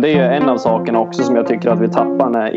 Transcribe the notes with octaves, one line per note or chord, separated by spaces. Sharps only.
F3
C4
F3
F3
C#4
F3
F3
C#4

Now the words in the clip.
det är ju en av sakerna också som jag tycker att vi tappar när